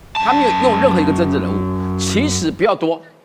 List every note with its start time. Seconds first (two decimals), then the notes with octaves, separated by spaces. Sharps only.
0.16 F#2 A5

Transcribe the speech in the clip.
他没有用任何一个政治人物，其实不要多，